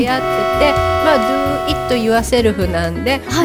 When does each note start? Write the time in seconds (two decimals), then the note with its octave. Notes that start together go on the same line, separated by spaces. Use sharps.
0.16 F#4 E5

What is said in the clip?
流行ってて、まあ Do it yourself なんで、はい。